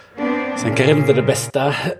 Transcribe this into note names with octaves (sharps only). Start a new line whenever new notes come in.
B3 C4 D4
A#2 C#3